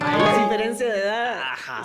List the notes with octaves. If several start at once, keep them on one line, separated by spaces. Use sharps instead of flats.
D4
D5
G#3
C#5
G#4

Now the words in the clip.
Ahí la sí. diferencia de edad Ajá.